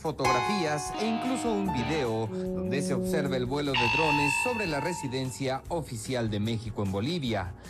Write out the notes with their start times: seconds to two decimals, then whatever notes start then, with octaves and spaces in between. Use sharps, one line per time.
0.24 F#4 F#5 G#5 A5 C6
0.94 D#4 F5
1.65 D2 A5
1.79 G#4 D5 G5
2.25 F#3
3.77 A5 A#5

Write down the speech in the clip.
fotografías e incluso un video donde se observa el vuelo de drones sobre la residencia oficial de México en Bolivia.